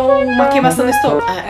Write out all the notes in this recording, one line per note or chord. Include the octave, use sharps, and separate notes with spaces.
C#5
G#5
C#4
E3
B3
G#5
D3
A#4